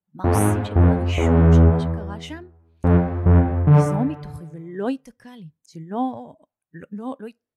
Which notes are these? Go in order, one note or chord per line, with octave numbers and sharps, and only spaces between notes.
F2
G#2
F2
E2
F2
F2
D3